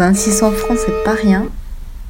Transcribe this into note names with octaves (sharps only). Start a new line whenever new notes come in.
A4 D#5